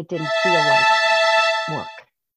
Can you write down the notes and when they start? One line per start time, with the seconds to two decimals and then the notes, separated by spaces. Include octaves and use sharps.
0.11 E5 A5